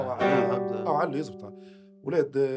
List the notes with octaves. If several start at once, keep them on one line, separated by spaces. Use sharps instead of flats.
G3 F#4 G5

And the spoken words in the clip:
أو آه، على حمزة. أو علو يزبط ولاد